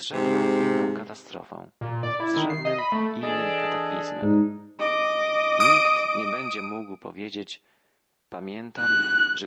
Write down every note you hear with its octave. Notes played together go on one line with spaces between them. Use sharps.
G#2 C3
A#2
D5
E4
D#3
C7
D#5
B5
A3
E3 D4 G#4 A4 D#5
G#2 D#4
D#5 D6
D#6 D7
F#6